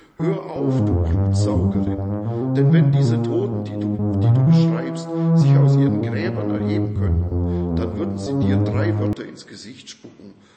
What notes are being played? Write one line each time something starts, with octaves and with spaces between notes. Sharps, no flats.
E3
C#3
C3
G#2
F2
E2
G2
G#2
F2
G2
G2
G2
G2
G#2
A#2
C3
C#3
E3
C#3
C#3
A#2
G#2
G#2
G2
A#2
C3
E3
C#3
G#2
A#2
G#2
A#2
G#2
G#2
G2
E2
F2
F2
E2
F2
G#2
G2
C#3
G2
G#2
G#2